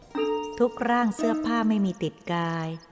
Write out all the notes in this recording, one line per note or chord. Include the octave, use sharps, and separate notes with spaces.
D4 A4 A#5 F7
D#4 E5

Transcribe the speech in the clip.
ทุกร่างเสื้อผ้าไม่มีติดกาย